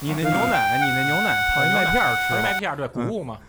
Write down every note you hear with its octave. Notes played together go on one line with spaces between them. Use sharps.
F5
G5
F#5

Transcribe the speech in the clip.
你那牛奶，你那牛奶泡一麦片吃，泡一麦片对，谷物嘛。